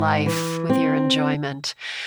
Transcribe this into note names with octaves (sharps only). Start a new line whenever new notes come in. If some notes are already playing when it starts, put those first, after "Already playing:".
Already playing: G#2
E3
C4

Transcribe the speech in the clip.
life with your enjoyment?